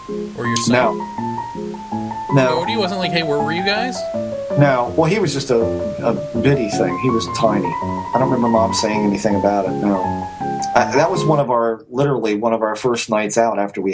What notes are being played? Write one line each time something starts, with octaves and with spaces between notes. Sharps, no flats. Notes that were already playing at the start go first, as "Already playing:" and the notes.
Already playing: C6
F3 G#3
A#2 C6
C6
F3 G#3 B5
A#5
A#2 A5
A#5
F3 G#3
A5
A2 G#5
A5
F#3 B5
A#5
A5
A2 G#5
F5
F#3 F5
E5
A2 G#5
G5
G5
F#3 F#5
E5
A2 D5
C#5
F#3 D5
D#5
F2
C#3 F3
C#5
F2 D5
D5
C#3 F3
D5
F2 D5
E5
C#3 F3 F#5
C6
F2 C#6
C6
C#3 F3 B5
A#5
B5
F#2 A#5
B5
A#5
B5
A#5
C#3 F3 G#3 B5
A#5
B5
A#5
F#2 B5
A#5
B5
A#5
B5
C#3 F3 G#3 A#5
F#2 A5
C#3 F3 G#3 G5
A5
F#2 G#5
G#5
C#3 F3 G#3 G5
G5
A2 A5
A#5
F3 G#3 C6